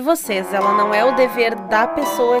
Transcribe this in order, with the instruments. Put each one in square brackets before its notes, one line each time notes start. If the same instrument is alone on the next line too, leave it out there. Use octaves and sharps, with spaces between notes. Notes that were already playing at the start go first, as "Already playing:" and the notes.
[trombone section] F#2 F3 F#3
[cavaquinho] C6 D6
G#5
[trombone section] A#2
D#3 E4
[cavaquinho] D5 B5